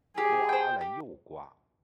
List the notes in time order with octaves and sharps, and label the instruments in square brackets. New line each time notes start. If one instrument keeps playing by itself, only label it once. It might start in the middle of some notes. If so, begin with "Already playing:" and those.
[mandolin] G4 [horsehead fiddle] G#4
[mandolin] C5 G5
G4